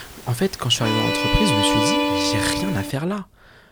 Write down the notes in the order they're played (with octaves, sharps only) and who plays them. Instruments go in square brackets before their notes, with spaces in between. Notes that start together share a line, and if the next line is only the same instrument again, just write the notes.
[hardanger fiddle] D4 B4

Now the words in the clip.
En fait, quand je suis arrivé dans l'entreprise, je me suis dit, mais j'ai rien à faire là.